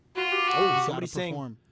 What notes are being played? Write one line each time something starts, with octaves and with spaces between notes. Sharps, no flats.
F4 F#4
G4
F#4